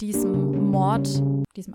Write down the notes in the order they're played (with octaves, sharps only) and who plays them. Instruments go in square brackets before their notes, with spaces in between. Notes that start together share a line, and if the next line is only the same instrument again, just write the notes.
[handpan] A#3 D4 G4
C#3
G3 C#4
C#3
G3 C#4
C#3